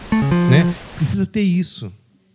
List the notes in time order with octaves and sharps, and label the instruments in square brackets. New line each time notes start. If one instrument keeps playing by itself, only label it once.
[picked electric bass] A3
C#3
F3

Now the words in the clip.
Né? Precisa ter isso.